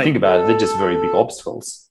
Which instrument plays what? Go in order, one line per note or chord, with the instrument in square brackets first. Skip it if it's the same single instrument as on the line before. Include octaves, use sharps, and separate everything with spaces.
[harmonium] A4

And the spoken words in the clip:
you think about it, they're just very big obstacles.